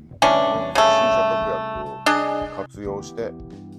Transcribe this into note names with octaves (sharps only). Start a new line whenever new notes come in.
E3 C#4 D4
C#3 A3
D4 G#4 D#5